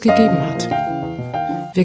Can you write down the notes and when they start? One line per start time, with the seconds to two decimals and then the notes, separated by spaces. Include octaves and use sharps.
0.08 F#2 D#5 F5
0.25 C#3 F3
0.40 C2
0.55 A#2 F3
0.71 D2 F5 G5
0.87 C#3 E3
1.02 E2
1.18 B2
1.33 D#2 F5 G5
1.49 D3 F3